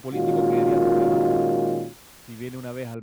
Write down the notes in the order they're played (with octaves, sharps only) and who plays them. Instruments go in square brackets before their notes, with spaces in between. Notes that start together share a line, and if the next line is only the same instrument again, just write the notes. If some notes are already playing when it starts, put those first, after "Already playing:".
[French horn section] A#2 D#3 G#3 C#4 F4 F#4